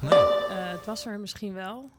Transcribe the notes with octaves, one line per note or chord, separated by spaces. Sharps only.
D5